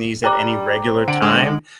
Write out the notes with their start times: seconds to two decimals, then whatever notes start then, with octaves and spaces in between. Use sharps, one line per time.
0.24 G3 G5 A#5 D6 F#6
0.86 C4
1.08 D3 F#5 D7 F#7
1.22 D3 G#3 D6